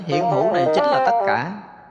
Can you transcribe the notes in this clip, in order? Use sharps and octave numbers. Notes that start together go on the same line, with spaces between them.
F3
A#3
G3
A3
F3
D#3
D4
C4
A#3
G3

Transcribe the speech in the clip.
Hiện hữu này chính là tất cả.